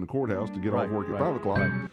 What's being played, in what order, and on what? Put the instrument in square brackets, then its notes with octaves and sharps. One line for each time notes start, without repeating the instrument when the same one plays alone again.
[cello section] G3 A#3 D4
[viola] G#3 [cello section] C4 G4
[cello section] E4
[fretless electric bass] B2 F#3 G3 [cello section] C#4 [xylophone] G6 C#7